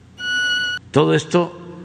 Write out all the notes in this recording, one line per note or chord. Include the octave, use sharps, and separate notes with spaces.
F#6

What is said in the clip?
Todo esto